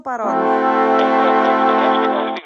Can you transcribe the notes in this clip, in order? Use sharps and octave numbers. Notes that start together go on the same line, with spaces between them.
A3 C4 E4 F#4 A4 G5